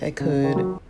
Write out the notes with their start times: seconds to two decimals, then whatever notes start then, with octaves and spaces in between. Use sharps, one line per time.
0.20 C#3
0.32 C#3
0.44 D#3
0.56 F#3